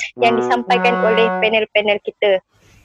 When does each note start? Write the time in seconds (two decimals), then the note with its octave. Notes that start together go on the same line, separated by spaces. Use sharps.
0.18 B2
0.68 F#3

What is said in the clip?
yang disampaikan oleh panel-panel kita.